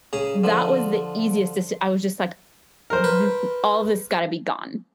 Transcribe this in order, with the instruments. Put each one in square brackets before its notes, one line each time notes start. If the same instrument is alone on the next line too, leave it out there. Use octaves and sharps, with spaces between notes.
[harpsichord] C#3 G#4 A#5
D3 F3
[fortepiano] A#4 C5
[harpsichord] B4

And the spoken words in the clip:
that was the easiest i was just like all this got to be gone.